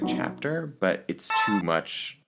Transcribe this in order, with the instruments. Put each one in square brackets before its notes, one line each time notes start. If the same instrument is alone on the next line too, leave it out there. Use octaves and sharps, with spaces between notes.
[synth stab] B2 F#3 D#4
[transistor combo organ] A5 E6 [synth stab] C6 A#6 C#7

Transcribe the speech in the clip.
chapter, but it's too much